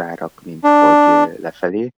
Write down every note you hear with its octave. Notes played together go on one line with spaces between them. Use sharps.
D4